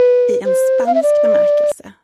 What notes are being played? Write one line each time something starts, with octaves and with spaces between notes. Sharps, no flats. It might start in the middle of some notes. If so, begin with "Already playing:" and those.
Already playing: B4
C5
F5
E5
D5